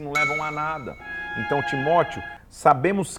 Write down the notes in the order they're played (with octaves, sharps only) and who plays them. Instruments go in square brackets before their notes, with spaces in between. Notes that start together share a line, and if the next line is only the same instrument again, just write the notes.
[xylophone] E6 C#7
[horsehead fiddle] F5 G#5